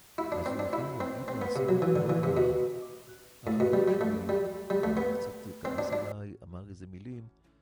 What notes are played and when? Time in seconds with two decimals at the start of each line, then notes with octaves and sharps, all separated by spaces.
0.18 E4
0.32 D4
0.46 C4
0.59 D4
0.73 E4
1.00 C4
1.28 C4
1.42 B3
1.56 C3
1.69 F#3
1.82 E3
1.96 D3
2.09 E3
2.23 C3
2.37 B2
3.47 A2
3.60 B2
3.73 G3
3.88 G3
4.01 A3
4.29 G3
4.70 G3
4.83 A3
4.97 B3
5.65 C4
5.78 D4
5.93 D4